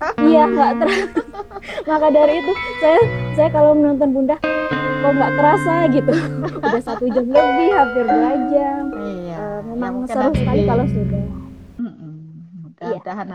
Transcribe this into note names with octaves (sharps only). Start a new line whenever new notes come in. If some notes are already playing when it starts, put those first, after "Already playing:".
A#3
B4
E6 C#7
B1
D#4 C5
D3 C4
B4 F#5
F6
D#4 C#5 F#5
A#4
C2 F2 F#3 G#3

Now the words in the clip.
Iya, nggak terasa. Maka dari itu saya saya kalau menonton Bunda kok nggak kerasa gitu. Udah satu jam lebih hampir dua jam. Iya, uh, memang ya, seru sekali di... kalau sudah. Mudah-mudahan iya.